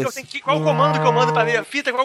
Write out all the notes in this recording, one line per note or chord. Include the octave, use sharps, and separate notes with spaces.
D#3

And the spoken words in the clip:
que eu tenho que- qual o comando que eu mando pra ler a fita, qual